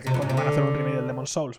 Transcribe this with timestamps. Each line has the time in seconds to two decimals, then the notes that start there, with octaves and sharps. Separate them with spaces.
0.07 C3
0.14 F2
0.22 G#2
0.30 C3
0.37 D3